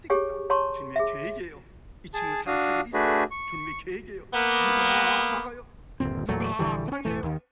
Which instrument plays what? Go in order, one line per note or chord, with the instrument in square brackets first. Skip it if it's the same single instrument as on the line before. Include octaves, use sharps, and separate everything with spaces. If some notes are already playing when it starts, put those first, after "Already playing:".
[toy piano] G4 G#4 C#5 G#5 C#6
C#5 A5 A#5 C6 C#6
G#4 E5
[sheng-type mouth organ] G#4 A5
D4 F#4 F5 D#6
A3 D4 F#4 G#4 B4
C#6
[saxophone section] A#3 B3
[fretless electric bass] G1 D#2 A#2 C4
E2 A#2 F#3 A3
A#1 D3 E3 G3
B3 C#4
E1 A1 E3 A3
D#2 D#3